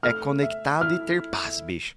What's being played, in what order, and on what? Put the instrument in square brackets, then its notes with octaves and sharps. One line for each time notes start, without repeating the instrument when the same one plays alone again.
[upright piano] A3 [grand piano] F6
[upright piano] E5
[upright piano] E4 [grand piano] F6